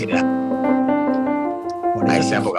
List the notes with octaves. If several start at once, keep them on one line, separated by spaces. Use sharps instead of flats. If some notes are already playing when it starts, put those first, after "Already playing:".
Already playing: A2 G3
C4
C4
D4
C4
D4
C4
D4
F4
F4
F4
A2 G3 C4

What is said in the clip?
gente. Por porque